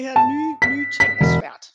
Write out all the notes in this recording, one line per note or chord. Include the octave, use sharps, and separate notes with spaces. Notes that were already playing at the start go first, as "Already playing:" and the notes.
A5
B6
B6
E1